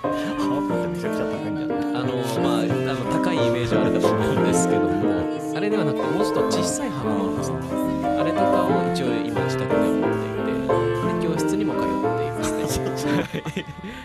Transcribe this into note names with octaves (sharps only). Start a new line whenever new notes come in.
D3 C5 D#5
G3 D4
F3 A#4 D5
A3 D#4
D#3
A#3 D4
C3
F3 A#3 D4
C3
G3 C4 D#4
A#2 A#4 D5
F3 A3 C4 D#4
A2 A4 C5
G4 A#4
F3 C4 D#4 G4 A#4
F4 A4
D#3 F4 A4
A#3 D#4
D#3
A3 D#4
C5
D#3 G4 A#4
A4 C5
A#4
A3 C4 A4 C5
C5 D#5
D3
A3 D4
C3
G3 C4 D#4
D#3 D5 F5
C5 D#5
G3 C4 D#4 D5 F5
C5 D#5
F3 F4 A4
A#3 D4
C3 G4 A#4
D#3 A3 C4 A#4 D5
A2 G4 A#4
A3 C4
A#2 A4 C5
F3 A3
D#3 G4 A#4
G3 C4 D#4
A#2 F4 A4
A3 D#4
C3
G3 D4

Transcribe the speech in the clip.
ハープってめちゃくちゃ高いんじゃない？あのまああの高いイメージはあるかと思うんですけども あれではなくてもうちょっと小さいハープもあるんですね。ねあれとかを一応今自宅では持っていてで教室にも通っていますね